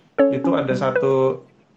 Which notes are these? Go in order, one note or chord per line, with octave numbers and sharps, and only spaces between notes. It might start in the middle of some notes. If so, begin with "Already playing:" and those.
C#4 A4 C#5
C#4
G3
B4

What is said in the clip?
itu ada satu